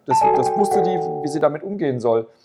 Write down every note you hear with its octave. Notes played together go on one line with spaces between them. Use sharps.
A5
F#4 A4 D5 G#5
G5
G5
G5
F#4 A4 D5 F#5
G5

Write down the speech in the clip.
Das, das wusste die, wie sie damit umgehen soll.